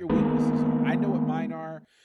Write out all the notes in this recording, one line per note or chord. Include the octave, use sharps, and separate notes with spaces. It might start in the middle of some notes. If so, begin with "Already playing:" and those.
D#3 G#3 A#3 B3